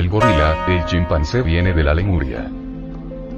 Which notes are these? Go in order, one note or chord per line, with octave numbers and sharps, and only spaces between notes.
C#5 D#5 A#5 D#6 F#6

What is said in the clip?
el gorila, el chimpancé viene de la Lemuria.